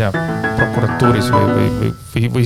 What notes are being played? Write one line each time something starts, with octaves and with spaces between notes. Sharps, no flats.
E3 A6
A2
A2 G#6
A2 G#6
B2
E2
B2 E6
B2
D4 B5
B3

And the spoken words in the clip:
tea prokuratuuris või, või, või, või, või